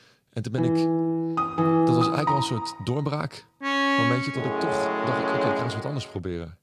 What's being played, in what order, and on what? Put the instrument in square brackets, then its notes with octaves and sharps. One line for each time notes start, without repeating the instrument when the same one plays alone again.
[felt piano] E3
D#6
E3
D#6
A#5
[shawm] C#4
[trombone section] F#2 A2 C#3 G#3